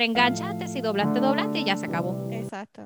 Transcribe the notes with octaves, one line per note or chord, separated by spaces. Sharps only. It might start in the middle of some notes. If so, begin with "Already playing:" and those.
A2 F3 A3 F5
D3 A3
C3 E3 G3